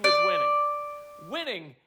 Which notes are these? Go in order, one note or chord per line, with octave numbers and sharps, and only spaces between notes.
D5